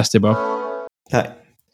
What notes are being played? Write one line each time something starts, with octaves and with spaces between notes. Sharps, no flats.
A3 B3 C#4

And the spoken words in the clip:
at steppe op. Nej.